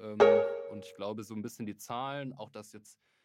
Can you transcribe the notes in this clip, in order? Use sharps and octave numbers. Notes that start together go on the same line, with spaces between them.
G#4 A#4 C#5